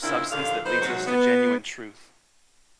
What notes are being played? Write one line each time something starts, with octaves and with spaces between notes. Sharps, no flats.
A#2 C#3 A#3 C4 D4 E4
D#2 A#2 D3 F3 F5
F2 D#4 B4 C5
G#2 C3 F#3 F#4
B3